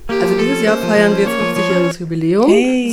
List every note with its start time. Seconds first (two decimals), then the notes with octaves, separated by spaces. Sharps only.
0.09 A#3 G4
0.23 F3
0.38 F3 A4
0.52 C#4
0.67 A#3 C5
0.83 F3
0.96 F3
1.12 C#4
1.26 A#3 C#5
1.40 F3
1.55 F3 C#5
1.70 C#4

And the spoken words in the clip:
Also dieses Jahr feiern wir 50-jähriges Jubiläum, hey.